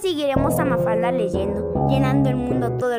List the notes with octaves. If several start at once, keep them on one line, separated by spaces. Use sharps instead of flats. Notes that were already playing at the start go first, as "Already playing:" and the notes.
E1
F3
E2
C#2
B2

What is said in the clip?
seguiremos a Mafalda leyendo, llenando el mundo todos